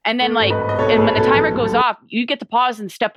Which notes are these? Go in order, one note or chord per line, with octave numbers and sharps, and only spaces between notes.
A3
G#1
B4 D#5
G#1
D#5
B1 A4 C#5
A2 G#4 B4
B1 A4
F#3
D#2
A4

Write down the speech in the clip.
And then like and when the timer goes off, you get to pause and step